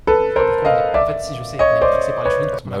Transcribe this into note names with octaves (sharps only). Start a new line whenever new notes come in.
A4 B4
A#4 C5
D#5 F5
D5 E5
C#5 D#5
C5 D5
B4 C#5